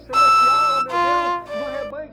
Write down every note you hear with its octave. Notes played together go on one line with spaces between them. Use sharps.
E6
F4
D5